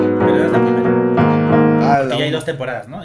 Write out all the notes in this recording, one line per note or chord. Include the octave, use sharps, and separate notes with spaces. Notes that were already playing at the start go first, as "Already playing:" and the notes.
Already playing: G#2 F#3 B3 D#4
G#2 F#3 B3 D#4
B2 F#3 A#3
B2 F#3 A#3
G#2 D#3 A#3
G#2 D#3 A#3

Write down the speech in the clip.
pero no es la primera. Ah, Porque la ya hay dos temporadas, ¿no?